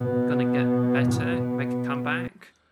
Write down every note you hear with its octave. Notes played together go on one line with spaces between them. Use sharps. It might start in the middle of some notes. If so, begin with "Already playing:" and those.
Already playing: B2
B2